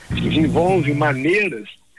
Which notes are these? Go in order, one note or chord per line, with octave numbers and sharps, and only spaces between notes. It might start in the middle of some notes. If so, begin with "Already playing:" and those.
A#1 E2
C3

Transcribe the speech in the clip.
desenvolve maneiras